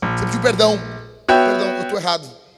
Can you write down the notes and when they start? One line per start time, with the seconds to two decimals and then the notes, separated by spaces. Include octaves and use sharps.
0.02 A#1
1.28 B3 F#4 C#5 E5 G5